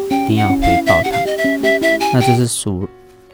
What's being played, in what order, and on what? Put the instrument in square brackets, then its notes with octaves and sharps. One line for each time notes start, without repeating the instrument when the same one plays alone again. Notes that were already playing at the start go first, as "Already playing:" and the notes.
Already playing: [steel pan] G4
[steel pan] C#4 [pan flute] G5
[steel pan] E4
[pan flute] F#5
[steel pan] C#4
[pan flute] F5
[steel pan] E4
[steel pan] C#4 [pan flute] E5
[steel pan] G4 [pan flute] F#5
[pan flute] F5
[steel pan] G4 [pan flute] D#5
[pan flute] E5
[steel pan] C#4
[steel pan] G4 [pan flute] E5
[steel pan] E4 [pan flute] E5
[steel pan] G4 [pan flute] G#5
[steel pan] G4 [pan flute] G5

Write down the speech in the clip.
一定要回报他。那这是属，